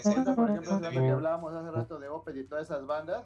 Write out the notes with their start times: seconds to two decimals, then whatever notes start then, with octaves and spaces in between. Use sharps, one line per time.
0.05 G#3
0.16 C4
0.27 C4
0.37 A#3
0.47 G#3
0.70 G3
0.91 C3
1.75 A#2